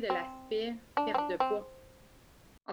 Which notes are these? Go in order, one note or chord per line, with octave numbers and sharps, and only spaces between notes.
C4
D4
C4
D4
C4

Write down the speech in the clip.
de l'aspect perte de poids. En